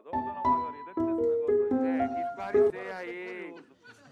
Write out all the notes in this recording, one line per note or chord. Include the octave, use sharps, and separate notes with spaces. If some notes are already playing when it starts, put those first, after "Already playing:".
A5
B5
E4
A#4
G#4
C4
F5
G#4